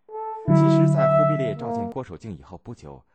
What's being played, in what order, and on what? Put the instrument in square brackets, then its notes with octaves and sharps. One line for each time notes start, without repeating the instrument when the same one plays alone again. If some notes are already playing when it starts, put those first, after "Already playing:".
[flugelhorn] A4
[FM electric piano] D3 F#3 [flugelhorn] E4
[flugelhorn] E5
A#3